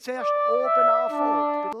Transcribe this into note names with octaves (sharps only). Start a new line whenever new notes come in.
D5
E5
D4